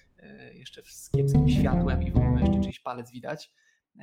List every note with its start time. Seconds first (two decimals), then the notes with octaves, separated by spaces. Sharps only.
1.14 C#3
1.34 D1 D3 B3
1.56 E1 C2 F#2 G3
1.69 D#1 C3 F3
2.14 D1 B1 B2 D3
2.42 E2 G3